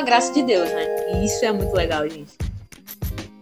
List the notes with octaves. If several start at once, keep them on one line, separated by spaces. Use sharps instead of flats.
C4 F4 C5 F5 G5
G#4 A#4 D#5 F5 G5 G#5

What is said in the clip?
graça de Deus, né? E isso é muito legal, gente.